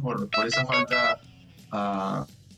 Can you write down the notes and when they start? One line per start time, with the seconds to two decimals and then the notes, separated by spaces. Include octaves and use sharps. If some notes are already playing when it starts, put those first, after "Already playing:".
0.34 E5
0.54 E5
0.74 C#5
0.93 E5